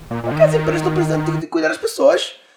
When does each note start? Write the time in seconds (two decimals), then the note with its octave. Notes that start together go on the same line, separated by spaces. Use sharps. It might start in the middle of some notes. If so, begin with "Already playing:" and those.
0.11 A#2
0.24 A#2
0.32 D3
0.36 D#3